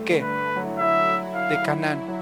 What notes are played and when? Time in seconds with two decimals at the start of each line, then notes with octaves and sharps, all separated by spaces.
0.22 B4
0.78 E5
1.35 F5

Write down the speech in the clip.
qué? De Canaán,